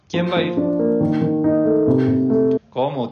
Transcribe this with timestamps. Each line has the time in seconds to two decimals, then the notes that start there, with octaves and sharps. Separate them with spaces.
0.14 F3
0.37 F3
0.57 D4
0.79 A#3
1.01 D#3
1.21 D#3
1.44 D#4
1.65 A3
1.87 C3
2.08 C3
2.30 A3